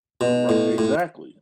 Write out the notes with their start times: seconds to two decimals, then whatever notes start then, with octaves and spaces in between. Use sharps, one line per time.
0.21 B2
0.49 A2
0.78 A2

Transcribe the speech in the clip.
Right, exactly.